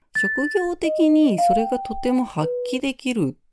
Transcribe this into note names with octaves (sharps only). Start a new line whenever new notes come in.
A6
D#5
F5
G5
B4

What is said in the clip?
職業的にそれがとても発揮できる